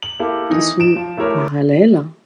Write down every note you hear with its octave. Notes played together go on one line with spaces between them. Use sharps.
F#7
A#3 E4 G4 A4
D#3 E3 D#4
D7 E7
F3
A3 E4 G4 A#4 C#5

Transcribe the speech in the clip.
qui sont parallèles,